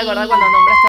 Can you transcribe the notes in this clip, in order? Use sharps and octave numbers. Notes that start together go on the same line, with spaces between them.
B5
C6
C#6
C6